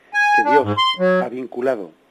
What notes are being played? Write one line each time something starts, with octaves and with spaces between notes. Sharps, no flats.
G#5
D4
G#2
C6
F#3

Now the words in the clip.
que Dios ha vinculado